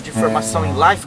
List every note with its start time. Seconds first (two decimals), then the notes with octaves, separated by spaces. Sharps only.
0.15 A2
0.53 F#2